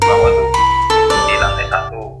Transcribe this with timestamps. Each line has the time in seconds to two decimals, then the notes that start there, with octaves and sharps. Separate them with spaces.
0.02 A#4
0.54 B5
0.90 A4
1.10 D5